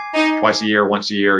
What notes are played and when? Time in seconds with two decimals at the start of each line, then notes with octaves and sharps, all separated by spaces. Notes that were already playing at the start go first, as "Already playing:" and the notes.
Already playing: G#5 D6 G#6 C7
0.15 D#4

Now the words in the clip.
twice a year, once a year.